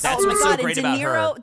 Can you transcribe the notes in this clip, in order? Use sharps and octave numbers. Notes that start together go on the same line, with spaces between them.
G4
G#4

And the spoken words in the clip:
think that's oh my what's god, so great and De about Niro, her.